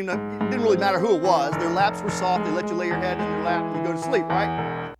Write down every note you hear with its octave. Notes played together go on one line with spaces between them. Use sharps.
G#2
G#2
C4
C4
E3
F1
F1
F1
G#3
G#3
E2
G#3
E3
E3
E3
E2
E1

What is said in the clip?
even know, it didn't really matter who it was. Their laps were soft. They let you lay your head in their lap and you go to sleep, right?